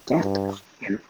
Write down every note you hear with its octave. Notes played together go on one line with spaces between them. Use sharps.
G2